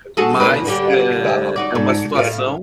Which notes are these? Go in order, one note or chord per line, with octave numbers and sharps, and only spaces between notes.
F#4 G#4 A4
A#3 D4 B4
D3 G3 G4
D#4 F#4 D5
G#2 A4
A2 F5